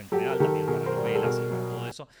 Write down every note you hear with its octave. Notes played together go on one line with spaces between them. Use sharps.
F#3 G4 A4
A#4
D#3 G4 A4
B2 G#4 A#4
A#4 C5
G3
A#4
A4
B2 G#4 A#4
F#3